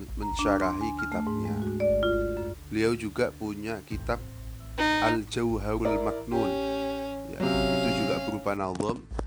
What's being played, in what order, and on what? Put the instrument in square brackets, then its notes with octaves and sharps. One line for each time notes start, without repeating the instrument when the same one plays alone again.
[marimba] A#5
D4
C6
G#5
F6
A3
G#2
G#3
F#4
D5
F4
F#2
[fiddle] D#4
[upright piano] E4 A#4 D5
[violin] C#4 [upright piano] G4
[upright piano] C3 F#3 [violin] C#4 F5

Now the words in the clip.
mensyarahi kitabnya. Beliau juga punya kitab Al-Jauharul Maknun ya itu juga berupa nazam